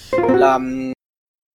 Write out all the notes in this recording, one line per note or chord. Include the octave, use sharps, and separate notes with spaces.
C5
F4
A#4
C4
F#4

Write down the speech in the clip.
la, mh, Mm,